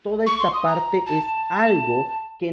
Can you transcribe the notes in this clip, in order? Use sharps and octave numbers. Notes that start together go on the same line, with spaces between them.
C#6
C6
D#6
A#5
A5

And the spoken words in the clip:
toda esta parte es algo que